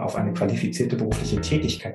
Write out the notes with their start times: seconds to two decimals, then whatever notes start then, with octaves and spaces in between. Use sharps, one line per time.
0.18 F3
1.11 G#1
1.36 E2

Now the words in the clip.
auf eine qualifizierte berufliche Tätigkeit